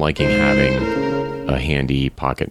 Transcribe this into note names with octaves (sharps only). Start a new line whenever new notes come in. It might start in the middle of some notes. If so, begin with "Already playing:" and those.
G#2 C5
A2 A#4
C#3
C#3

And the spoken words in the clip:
liking having a handy pocket